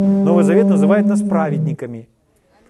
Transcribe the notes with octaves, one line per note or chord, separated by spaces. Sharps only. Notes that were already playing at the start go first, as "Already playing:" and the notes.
Already playing: G3
G#3
G3
D#3